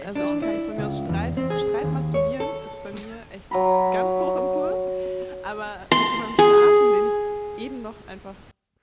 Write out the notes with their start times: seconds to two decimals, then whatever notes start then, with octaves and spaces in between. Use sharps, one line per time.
0.15 D4
0.42 E4
0.78 C#2
1.09 E2
1.37 C4
1.50 G#4
1.84 D#2
2.14 C#5
2.40 A4
3.51 F#3 A#5 B5
5.92 C6
6.39 G#4